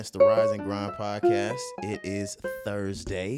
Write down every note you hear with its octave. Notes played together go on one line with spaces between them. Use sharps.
C#5
C#5
D4
E5
F4
B4
G#5
D#5
C5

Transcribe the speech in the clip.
It's the Rise and Grind podcast. It is Thursday.